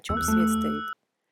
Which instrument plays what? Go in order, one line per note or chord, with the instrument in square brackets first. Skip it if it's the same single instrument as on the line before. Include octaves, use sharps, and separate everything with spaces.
[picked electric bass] E2 [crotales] E6
[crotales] F#6
E6
[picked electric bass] A3 [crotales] F#6
[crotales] E6